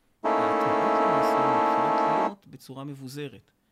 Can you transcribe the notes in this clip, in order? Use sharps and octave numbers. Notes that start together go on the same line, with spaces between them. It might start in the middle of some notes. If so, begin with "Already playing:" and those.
A3 A#3 C#4 D#4 E4 A4